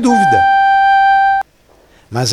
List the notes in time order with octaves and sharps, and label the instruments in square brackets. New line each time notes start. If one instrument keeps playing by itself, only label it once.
[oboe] G5